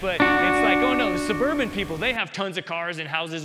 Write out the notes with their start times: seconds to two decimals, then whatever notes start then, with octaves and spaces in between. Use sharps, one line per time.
0.20 D4 F#4